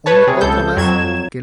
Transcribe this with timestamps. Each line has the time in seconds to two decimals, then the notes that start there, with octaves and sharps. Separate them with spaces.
0.06 B4 C#5 A5
0.27 C3 G#4
0.41 C#2 A4 G6
0.76 F2 F#3 G#6 E7